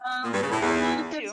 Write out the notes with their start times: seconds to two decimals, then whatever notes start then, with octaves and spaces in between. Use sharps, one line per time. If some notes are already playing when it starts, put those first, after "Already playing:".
0.24 A#2
0.33 G2
0.42 C#3
0.52 A2
0.61 E2